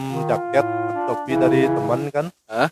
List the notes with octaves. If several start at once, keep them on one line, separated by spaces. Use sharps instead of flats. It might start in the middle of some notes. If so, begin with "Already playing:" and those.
D#3 F4
A2
D4
C#3 E3 E4
E3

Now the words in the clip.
jaket atau topi dari teman kan Hah?